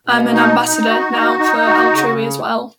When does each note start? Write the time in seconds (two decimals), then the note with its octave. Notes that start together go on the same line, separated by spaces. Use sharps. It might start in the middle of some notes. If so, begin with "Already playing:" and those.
0.07 B2
0.34 D#4
0.60 D#4
0.86 F#4
1.13 D#4
1.39 D#4
1.66 F#4
1.92 C#3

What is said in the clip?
I'm an ambassador now for Altrui as well.